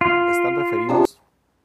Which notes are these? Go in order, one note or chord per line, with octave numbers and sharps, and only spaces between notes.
F4
C3 F3 D4